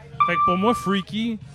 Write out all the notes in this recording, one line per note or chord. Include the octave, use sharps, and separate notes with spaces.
D6